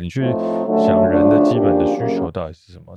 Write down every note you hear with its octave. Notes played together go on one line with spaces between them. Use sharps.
A2 F3 A3 C4 D#4
D#2 D3 F#3 A3 C#4
D2 C#3 F3 A3 D4
C#3 F3 A#3 D4 G4
F#2 C#3 F#3 A#3